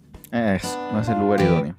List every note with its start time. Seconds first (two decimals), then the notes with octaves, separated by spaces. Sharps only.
0.63 B3 D4
1.07 F4
1.38 E3 G4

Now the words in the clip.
Eso, no es el lugar idóneo.